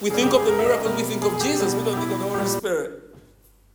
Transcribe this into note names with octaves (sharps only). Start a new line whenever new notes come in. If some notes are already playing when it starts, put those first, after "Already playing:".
C#3 G3 G#4
G4
G#4
A#4
E5
D#5
B2 G3 A#4
G#4
G#4
G4
B2 G3
G4
E4
A#2 G3 G4